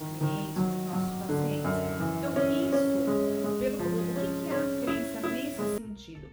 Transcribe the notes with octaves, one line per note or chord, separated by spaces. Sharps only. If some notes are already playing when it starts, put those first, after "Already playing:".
Already playing: D#3
D#3
F#3
F#3
D3
F#2
E3
C#4
C#4
G#3
G#3
F3
C#4
C#4
E4
E4
G#3